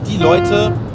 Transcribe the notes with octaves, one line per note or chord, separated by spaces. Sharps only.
F4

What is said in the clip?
die Leute,